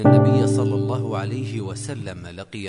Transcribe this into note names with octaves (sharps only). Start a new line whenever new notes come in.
A2 C3 D4 G4